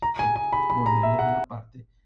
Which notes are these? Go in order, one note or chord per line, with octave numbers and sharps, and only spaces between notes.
A#5
G#5
G#5
B5
B5
A#5
E5
F#5